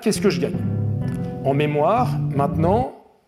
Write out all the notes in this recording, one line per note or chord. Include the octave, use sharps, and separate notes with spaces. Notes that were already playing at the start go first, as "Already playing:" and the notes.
F3
G#2 C#3 G3 B3
C3 F3 G3 B3
A#2 D3
E3 G3 D4
C#2 G2 G3